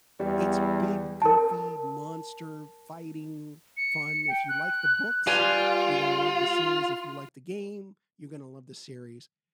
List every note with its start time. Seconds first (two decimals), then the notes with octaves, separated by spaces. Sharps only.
0.19 E2 G3
1.22 A#4 A5
3.77 C#7
4.28 G5
4.48 F#6
5.27 G3 F4 B4 G#5